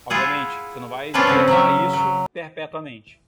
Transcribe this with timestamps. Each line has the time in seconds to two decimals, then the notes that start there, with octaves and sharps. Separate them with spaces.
0.10 E4 F4 G#4 F#5
1.14 F3 B3 C#4 D4 F4
1.27 C#3 C4 G#4
1.48 F#3 C#4 E5
1.93 F#3